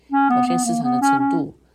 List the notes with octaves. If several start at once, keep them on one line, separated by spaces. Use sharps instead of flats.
C#4
B3
B3
A#3
B3
C#4
C#4